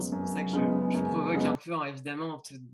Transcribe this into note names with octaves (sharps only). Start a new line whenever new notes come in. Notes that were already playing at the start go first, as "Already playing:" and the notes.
Already playing: F#2 C#3 G#3 B3
F#2
C#3 G#3 B3
F#2
C#3 G#3 B3